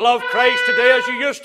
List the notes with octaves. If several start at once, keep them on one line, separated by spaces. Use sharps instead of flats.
B4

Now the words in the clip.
love Christ today as you used